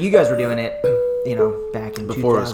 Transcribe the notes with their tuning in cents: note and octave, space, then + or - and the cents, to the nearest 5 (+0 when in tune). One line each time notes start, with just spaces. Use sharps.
D5 +0
B4 -10
A4 -30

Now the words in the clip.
you guys were doing it you know back in the Before it was